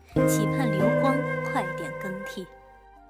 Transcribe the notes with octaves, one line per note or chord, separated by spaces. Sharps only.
D#3 C4 C5
B3 D5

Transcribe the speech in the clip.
期盼流光快点更替。